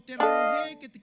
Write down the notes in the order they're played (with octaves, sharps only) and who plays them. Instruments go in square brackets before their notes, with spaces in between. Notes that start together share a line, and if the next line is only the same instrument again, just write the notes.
[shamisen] D4 A4 [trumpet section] D#5 F5